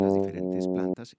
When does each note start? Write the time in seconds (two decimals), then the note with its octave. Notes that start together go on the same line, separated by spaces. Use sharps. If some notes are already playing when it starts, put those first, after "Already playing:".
Already playing: G2
0.35 F#2